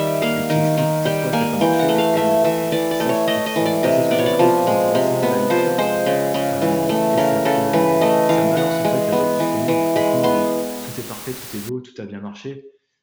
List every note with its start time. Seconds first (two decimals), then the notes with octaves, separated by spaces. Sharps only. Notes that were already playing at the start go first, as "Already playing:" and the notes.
Already playing: D#3 G3 E5
0.22 A#3 F5
0.50 D#3
0.78 D#3
1.05 G3 G5
1.33 A#3 G#5
1.61 E3 G5
1.79 F#5
1.89 A3
1.98 F5
2.16 A3 E5
2.44 E3 E5
2.72 E3 D5
2.91 D5
3.00 A3
3.09 C#5
3.27 A3 D#5
3.46 D#5
3.56 E3
3.66 D5
3.83 C3 D#5
4.11 B3 D5
4.18 C#5
4.26 D5
4.39 F3
4.67 G#3
4.95 C3
5.23 B3
5.50 F3 C5
5.78 G#3 C5
6.06 C#3
6.34 C#3
6.62 E3
6.89 A3
7.17 C#3 A#4
7.45 C#3 A4
7.73 E3 B4
8.01 A3 D#5
8.29 E3 F5
8.57 E3 F#5
8.85 G#3
9.12 B3
9.40 E3
9.68 E3
9.96 G#3 B5
10.23 B3 C6